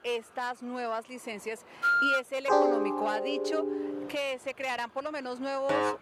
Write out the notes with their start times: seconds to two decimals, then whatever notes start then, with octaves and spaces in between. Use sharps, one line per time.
1.83 F6
2.48 D4 G4 G#4 C5
5.69 G#2